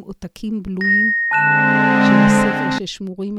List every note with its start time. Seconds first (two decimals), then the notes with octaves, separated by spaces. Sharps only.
0.81 A#6
1.31 D3 G#3 C4 A5 F#6 E7